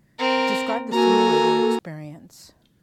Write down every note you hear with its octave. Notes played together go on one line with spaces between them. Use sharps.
C4 A#4
A#3 F#4 A4 G#5 A#5